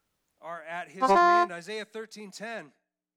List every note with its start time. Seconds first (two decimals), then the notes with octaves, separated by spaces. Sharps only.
1.01 C4
1.08 G3
1.15 F4